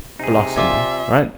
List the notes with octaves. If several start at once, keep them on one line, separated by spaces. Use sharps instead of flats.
C3 D#4 G#4
F4 D5 E5 G#5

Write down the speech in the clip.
blossoming, right?